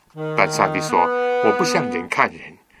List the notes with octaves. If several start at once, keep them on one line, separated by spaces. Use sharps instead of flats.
D#3
B3